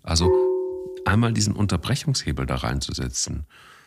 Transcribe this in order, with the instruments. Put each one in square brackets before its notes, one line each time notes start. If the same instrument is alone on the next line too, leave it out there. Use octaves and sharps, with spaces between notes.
[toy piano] E4 F#4 C5 A5